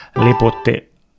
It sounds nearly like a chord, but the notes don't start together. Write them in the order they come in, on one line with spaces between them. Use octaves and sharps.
G4 B5 A5